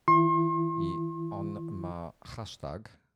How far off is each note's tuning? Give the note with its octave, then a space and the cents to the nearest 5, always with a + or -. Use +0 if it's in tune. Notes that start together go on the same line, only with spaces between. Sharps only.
E3 -45 E4 +30 C6 +40